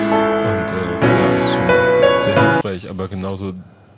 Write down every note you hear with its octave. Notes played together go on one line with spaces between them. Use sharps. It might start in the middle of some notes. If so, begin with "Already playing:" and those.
Already playing: A1 A2 G#3 E5
A4
C#2 B2 F#3 C#4 E4
B4
C#5
C#3 E3 B4